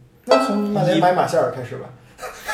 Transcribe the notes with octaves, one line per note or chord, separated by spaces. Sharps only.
C4 C#4 E5